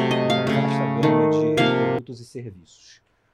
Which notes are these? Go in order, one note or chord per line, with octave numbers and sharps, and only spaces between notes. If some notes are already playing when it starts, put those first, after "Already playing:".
Already playing: C3 F#3 A3
D#5
F5
C#3 A3
D#3 A3
C3 F3 A#3 F5